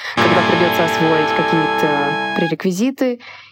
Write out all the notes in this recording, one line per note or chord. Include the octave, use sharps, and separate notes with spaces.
G2 A#2 G3 E4 A4 G#5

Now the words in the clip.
когда придется освоить какие-то пререквизиты.